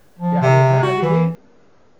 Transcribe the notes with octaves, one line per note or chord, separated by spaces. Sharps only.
F3
C3
F#4
E3